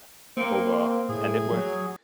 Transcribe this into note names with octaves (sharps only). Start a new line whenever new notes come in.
A#3 C4
A2 G#4
F#3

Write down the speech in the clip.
over a network.